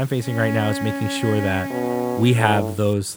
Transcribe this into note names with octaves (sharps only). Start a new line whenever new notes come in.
C#4
B2
A2